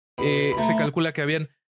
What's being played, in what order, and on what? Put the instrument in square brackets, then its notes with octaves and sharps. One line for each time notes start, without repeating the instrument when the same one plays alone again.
[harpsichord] B2 [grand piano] B5
[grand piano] B5
[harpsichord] A3 [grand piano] A#5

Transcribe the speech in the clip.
eh, se calcula que habían